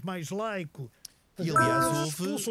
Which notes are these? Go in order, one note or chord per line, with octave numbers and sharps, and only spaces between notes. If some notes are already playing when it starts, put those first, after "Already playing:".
E4 E6 G6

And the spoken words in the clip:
mais laico. E aliás, eles houve.